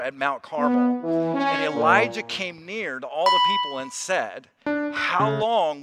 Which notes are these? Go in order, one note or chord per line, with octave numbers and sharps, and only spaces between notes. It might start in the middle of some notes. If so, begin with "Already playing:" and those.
B3
E3
C#4
A#2
B5
D4
F#6
C#3